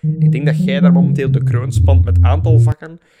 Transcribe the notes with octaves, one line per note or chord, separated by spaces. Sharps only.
D#3
D#3
F#3
F3
C#3
C3
A2
F2
F2
F#2
A#2